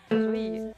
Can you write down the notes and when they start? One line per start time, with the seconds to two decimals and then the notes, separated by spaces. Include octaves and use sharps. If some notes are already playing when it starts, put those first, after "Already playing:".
0.11 A3